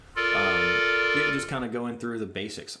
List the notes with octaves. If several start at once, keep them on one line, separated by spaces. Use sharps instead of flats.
F4 A4 A#4 D5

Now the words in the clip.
Um, you just kind of going through the basics.